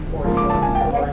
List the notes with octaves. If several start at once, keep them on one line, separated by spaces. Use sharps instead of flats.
G#2 F3 A#3
D6
A5
G#5
G5